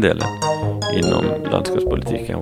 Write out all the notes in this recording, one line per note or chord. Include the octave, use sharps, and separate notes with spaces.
G#2 A#5
D#3 A#5
G#2
G#3 G#6
F#2 F6
D#3
C#4
F#3
C2
A#2